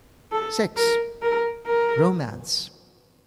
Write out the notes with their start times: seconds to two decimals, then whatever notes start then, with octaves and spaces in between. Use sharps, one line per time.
0.32 A4
0.76 A#4
1.22 A#4
1.66 A#4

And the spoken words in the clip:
sex, romance,